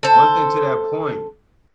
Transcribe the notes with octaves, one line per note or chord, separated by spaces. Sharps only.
A4 C5